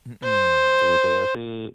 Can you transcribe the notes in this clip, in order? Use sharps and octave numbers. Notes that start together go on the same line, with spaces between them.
C5